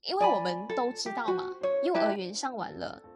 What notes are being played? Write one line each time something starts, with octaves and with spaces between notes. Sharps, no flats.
D5 G#5 B5
A4
G4
F#4
C#5
E4 G4 B4 A5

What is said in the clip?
因为我们都知道嘛，幼儿园上完了。